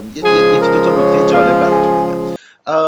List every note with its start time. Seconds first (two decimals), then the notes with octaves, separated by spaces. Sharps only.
0.24 C#3 F3 G#3 G#4
0.61 A#4
0.97 C#5
1.34 F5
1.71 G#5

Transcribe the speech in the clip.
یکی دو تا نکته جالب براتون بگم.